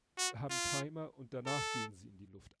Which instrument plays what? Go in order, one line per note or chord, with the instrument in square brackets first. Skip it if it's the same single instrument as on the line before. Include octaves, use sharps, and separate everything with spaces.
[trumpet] F#4
F4
A4